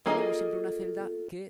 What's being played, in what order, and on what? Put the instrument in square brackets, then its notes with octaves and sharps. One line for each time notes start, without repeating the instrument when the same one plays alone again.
[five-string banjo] A#3 G#4 D#5 [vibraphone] F4 A4